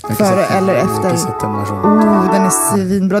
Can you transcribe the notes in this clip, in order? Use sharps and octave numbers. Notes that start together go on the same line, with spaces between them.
G#4
F#4
F#4
G#4
F#4
G#4
A4
G#4
A4
B4
C#4
D4
D4
E4
F#4
A4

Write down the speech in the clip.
før eller eller Jeg har ikke efter. sett den versjonen. Oh, den er svinbra.